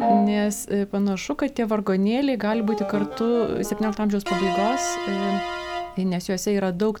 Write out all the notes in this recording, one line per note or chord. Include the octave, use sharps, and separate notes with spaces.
A3 C4 A#4 D5 F5 A#5
G3
G#4
G3
D3
C4
E4
A#2
G#3
G4
F4 D#5 F5 B5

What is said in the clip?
nes e, panašu, kad tie vargonėliai gali būti kartu 17 amžiaus pabaigos, e, nes juose yra daug